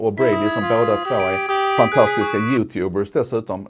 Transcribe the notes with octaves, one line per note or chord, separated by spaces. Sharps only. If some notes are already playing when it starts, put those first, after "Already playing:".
E4 B6
D#6
G#6
F4 D#6
D#6
D#6
G4 D#6
D7
D7
G4 D#6
D#6
B6
G#4 F#6
B6
C#6
C#6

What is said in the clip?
och, Brady som båda två är fantastiska YouTubers dessutom.